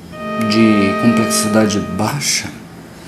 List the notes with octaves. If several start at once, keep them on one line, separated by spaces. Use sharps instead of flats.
A3 G4 D#5